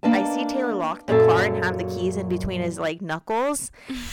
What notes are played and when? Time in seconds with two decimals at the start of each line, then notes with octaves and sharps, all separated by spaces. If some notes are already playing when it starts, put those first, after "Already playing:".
0.03 A#3 D4 B4 D#5 A5
1.08 F#2 A#2 F#3 G#4 A4